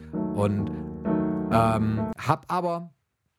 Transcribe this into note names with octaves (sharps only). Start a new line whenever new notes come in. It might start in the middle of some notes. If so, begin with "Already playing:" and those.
Already playing: D#2
D#3 F#3 A3
D#2
D#3 F#3 A3
D#2
A3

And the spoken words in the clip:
Und ähm, habe aber